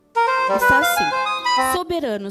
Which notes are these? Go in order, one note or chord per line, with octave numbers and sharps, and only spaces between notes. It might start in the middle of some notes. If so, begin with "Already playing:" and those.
A#4
C5
G3
B4
F5
G#5
C5
D#6
B5
C4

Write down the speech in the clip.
está assim: soberano